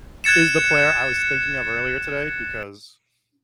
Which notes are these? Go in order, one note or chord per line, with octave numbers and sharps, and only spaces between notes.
F#6 G#6 A6 C#7 E7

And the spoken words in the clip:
is the player I was thinking of earlier today because